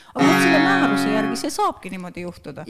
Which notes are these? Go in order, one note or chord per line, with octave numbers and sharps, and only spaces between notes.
C#3 F#3